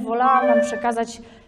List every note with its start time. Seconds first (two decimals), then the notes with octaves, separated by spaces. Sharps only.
0.24 C#6
0.33 G5
0.42 D5